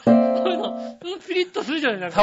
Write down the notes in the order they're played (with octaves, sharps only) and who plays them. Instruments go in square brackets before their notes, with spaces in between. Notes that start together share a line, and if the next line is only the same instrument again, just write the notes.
[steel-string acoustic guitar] A#3 C4 C5 D5 E5 G5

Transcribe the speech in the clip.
そういうの、ピリッとするじゃん、なんか。